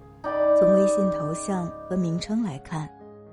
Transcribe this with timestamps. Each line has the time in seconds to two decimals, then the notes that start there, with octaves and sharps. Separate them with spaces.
0.24 D#4 D5 G5 B5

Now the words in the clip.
从微信头像和名称来看，